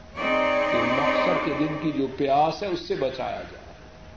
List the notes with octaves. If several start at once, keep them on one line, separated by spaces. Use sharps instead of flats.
C4 D#4 G#4 C#5 D5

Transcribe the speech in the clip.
کہ محشر کے دن کی جو پیاس ہے اس سے بچایا جائے۔